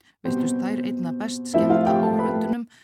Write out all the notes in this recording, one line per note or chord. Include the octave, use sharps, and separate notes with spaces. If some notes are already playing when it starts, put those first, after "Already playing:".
B2 G3 B3 C4 C5
A2 F3 C4 E4 E5
F4 F5
G4 G5
A4 A5
B4 B5